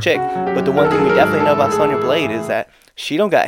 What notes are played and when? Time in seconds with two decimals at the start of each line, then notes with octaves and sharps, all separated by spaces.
0.14 C#3 F#4
0.35 F#3
0.47 G4
0.56 F#2
0.77 D#3 A#4
0.85 A4
0.92 G#4
0.99 F#3 A4
1.09 A#4
1.19 G#2
1.40 E3 A4
1.61 A2
1.72 G#4
1.82 E3
2.02 E3
2.24 A2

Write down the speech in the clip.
chick. But the one thing we definitely know about Sonya Blade is that she don't got